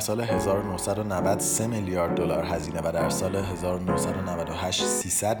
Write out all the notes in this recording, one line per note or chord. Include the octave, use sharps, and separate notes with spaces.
A2 F#3 C#4 G#4 C#5
F2 D3 F#3
F2 D3 F#3
F2 C#3 G#3 B3 F4
F2 C#3 G#3 B3 F4
G#3 B3 F#4